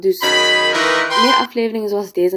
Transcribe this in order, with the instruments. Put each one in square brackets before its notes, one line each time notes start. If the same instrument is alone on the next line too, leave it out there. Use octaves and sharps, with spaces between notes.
[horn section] F#2 D#3 G#4 B5
D#3 E3 G#3 F4 A#4 B4
B4 G5 C6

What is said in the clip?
Dus meer afleveringen zoals deze.